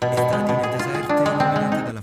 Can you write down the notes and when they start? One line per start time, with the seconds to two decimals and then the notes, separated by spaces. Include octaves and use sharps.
0.02 B2
0.17 B2
0.33 G#3
0.49 B2
0.63 G#4
0.79 F4
0.95 G#4
1.09 D4
1.26 G#3
1.40 C4
1.56 G#3
1.72 D#4